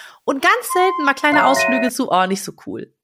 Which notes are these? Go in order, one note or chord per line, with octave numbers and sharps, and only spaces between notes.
C6
F#3 E5 F5 A#5 C6 F#6 C7
E5 A#6 D#7